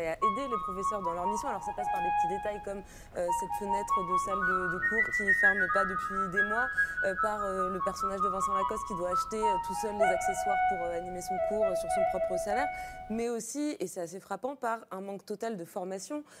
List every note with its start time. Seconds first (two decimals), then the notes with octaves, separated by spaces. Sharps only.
0.22 C#6
0.52 D#6
0.84 C#6
1.04 B5
1.24 A#5
1.45 G#5
1.65 G#5
1.78 F#5
1.85 G#5
3.28 A#5
3.50 G#5
3.69 A#5
3.90 C#6
4.11 C#6
4.31 D#6
4.42 F#6
4.52 E6
4.67 F#6
4.83 A#6
4.98 B6
5.12 B6
5.28 A#6
5.43 G#6
5.60 F#6
5.69 D#6
5.74 E6
5.95 D#6
6.16 E6
6.37 G#6
6.50 E6
6.56 F#6
6.77 G#6
6.97 F#6
7.18 E6
7.38 D#6
7.58 D#6
7.80 C#6
8.00 E6
8.20 D#6
8.41 C#6
8.52 C#6
8.62 B5
9.12 E6
9.42 A#5
9.74 G#5
10.00 E5
10.04 F#5
10.25 F#5
10.45 F#5
11.28 F#5
11.38 E5
11.60 E5
11.88 F#5
11.97 E5
12.06 F#5
12.19 E5
12.50 F#5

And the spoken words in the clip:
et à aider les professeurs dans leur mission. Alors, ça passe par des petits détails comme euh, cette fenêtre de salle de, de cours qui ferme pas depuis des mois, euh, par euh, le personnage de Vincent Lacoste qui doit acheter euh, tout seul les accessoires pour animer son cours sur son propre salaire, mais aussi, et c'est assez frappant, par un manque total de formation.